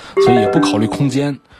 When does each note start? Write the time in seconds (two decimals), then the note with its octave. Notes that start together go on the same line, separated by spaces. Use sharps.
0.17 G4
0.27 F#5
0.36 D#5
0.46 B4
0.56 D4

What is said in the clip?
所以也不考虑空间，